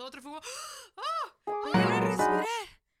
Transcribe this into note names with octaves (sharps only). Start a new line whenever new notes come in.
G#4 G#5 D6
A#2 F#3 G#3 B3 A#4
G#3 D4 D#4 F#5 G#5 B5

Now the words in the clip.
otro. Fue como. Ya no es respirar.